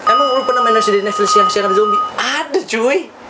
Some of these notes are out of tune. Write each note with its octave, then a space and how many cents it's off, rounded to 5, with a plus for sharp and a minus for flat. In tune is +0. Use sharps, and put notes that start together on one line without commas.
D#6 +0
D#6 +5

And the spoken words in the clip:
Emang lu pernah main Resident Evil siang-siang ada zombie? Ada cuy.